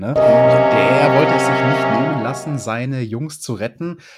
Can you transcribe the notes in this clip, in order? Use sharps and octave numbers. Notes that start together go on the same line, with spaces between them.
C3 F#3 A#3 C#4 A#4 D#5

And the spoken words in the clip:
Ne? Oh ja. Der wollte es sich nicht nehmen lassen, seine Jungs zu retten.